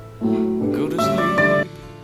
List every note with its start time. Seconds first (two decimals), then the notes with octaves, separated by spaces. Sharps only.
0.21 A2 F#3 A3 E4
0.60 B2 A3 D4 G4 B4
0.98 A2 G3 C#4 E5
1.18 D5
1.38 D3 G3 D4 D5